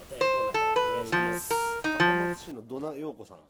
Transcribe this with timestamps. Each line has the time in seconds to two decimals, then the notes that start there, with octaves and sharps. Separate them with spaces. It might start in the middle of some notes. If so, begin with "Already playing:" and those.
0.21 C5
0.54 A4
0.76 B4
1.12 F3
1.51 A#4
1.84 D#4
2.00 F3